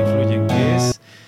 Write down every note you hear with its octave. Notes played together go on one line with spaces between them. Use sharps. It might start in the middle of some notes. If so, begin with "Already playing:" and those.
Already playing: G#2 E3 C#4 E4 C#5
B2 B3 F#4